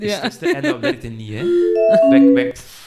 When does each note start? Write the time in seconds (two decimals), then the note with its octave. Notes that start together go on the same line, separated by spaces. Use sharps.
1.40 F4
1.61 A4
1.76 E5
2.02 C#4
2.21 B4